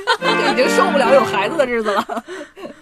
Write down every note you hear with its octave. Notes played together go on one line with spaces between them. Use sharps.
F3 A3 D4 C5
G3 A#3 D4 A#4
D3 F3 A3 G4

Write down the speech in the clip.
就已经受不了有孩子的日子了。